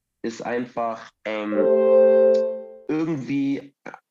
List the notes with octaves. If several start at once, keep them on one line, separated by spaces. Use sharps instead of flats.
A3 G4 C5